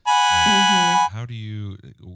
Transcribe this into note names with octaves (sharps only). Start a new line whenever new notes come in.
F#5 G#5 B5